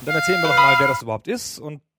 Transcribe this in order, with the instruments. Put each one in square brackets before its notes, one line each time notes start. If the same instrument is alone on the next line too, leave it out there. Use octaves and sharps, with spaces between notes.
[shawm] F5
[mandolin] B4
B5 D#6